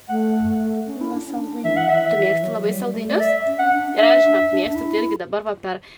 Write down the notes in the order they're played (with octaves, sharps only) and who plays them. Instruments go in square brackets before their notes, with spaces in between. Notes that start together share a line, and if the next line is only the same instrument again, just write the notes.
[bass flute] A3 [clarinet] F#5
[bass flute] C#4
E4
D4
C#4
D4
[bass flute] E3 [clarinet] E5
[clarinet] F#5
[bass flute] E3 [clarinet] E5
[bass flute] E3
F#3
G3
A3
[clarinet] D5
E5
[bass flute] C#4
[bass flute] C#4 [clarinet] F#5
[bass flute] D4
[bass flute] D4 [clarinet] E5
[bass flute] D4
D4
D4
E4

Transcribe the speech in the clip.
Nuo saldainių. Tu mėgsti labai saldainius? Ir aš, žinok, mėgstu, tai irgi dabar va, per